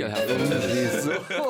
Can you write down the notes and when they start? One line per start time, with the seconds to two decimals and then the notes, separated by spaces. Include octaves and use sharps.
0.15 A2 C#5
0.27 B4
0.38 E3 G3 C4 D#4 A#4
0.49 B4
0.60 A#2 C5
0.68 C#5
0.75 C5
0.84 F3 A#3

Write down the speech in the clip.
ekelhaft um natürlich. sie so,